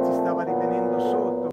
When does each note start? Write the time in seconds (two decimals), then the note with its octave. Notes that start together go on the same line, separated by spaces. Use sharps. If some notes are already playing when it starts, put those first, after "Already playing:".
Already playing: A#2 F3 A3 C4
0.17 A4
0.45 A#2 F#3 B3
1.03 A4